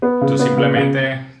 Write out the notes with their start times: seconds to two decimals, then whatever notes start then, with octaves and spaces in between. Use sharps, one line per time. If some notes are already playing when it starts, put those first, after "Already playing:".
0.02 B3
0.21 C#3
0.40 B3
0.58 C#3
0.76 C#3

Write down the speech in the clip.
Tú simplemente